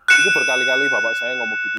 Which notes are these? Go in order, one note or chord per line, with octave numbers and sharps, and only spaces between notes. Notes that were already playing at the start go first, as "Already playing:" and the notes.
F#6 C#7 E7